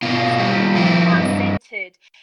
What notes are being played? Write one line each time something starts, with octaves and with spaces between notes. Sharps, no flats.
B2 F4
G3
F3 E4
G2